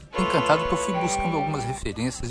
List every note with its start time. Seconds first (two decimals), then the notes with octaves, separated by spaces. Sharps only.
0.12 A3 F4 A4 B4 C#5
0.93 G3 G5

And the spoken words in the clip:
encantado que eu fui buscando algumas referências.